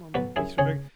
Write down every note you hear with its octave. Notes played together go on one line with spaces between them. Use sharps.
B1 F#4 B4
F#2 E4 G#4
C#3 G#4 C#5